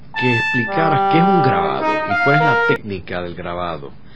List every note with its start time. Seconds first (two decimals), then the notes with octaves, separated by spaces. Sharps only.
0.15 A5
0.68 G3
1.81 D#4
2.10 F5
2.40 A#4